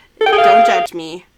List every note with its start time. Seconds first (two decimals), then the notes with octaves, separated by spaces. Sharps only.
0.21 A4
0.26 G5
0.32 G#4
0.38 F5